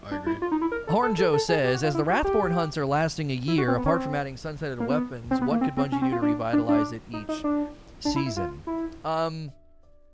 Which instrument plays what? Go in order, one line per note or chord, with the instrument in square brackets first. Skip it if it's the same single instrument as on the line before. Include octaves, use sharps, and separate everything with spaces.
[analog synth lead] D4
E4
F4
D#4
E4
A#4
A4
A4
A4
A4
G#4
G4
F#4
F4
E4
F#4
G4
E4
F#4
C4
B3
C#4
C4
A#3
B3
C4
B3
A#3
C4
C4
C#4
C4
F4
D4
D4
D4
D#4
D#4
D4
D4
E4
E4
F4
E4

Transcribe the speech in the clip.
I agree. Horn Joe says, as the Wrathborn hunts are lasting a year, apart from adding sunsetted weapons, what could Bungie do to revitalize it each season? Um,